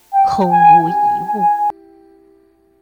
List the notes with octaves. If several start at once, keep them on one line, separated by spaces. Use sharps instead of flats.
G5
G#5
G#5